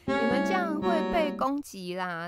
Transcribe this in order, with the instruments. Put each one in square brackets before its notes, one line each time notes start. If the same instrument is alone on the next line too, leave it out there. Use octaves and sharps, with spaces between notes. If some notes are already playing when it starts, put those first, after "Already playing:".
[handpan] A3 C4 G4 [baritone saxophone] C#4
[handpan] G3 E4
[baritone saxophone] F#3 [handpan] G3 A#3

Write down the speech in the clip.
你们这样会被攻击啦。